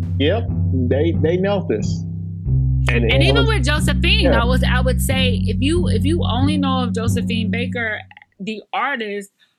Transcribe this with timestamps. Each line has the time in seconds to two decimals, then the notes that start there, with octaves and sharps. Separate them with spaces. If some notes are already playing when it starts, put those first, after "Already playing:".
Already playing: F#2 E3 B3
0.48 F#2 E3 B3
1.14 G2 E3 G3
1.80 G2 E3 G3
2.46 C2 C3 G3
3.12 C2 C3 G3
3.78 C2 C3 F#3
4.43 C2 C3 F#3
5.09 G1 F#2 F#3 A3
5.76 G1 F#2 F#3 A3
6.42 G2 F#3 B3
7.07 G2 F#3 B3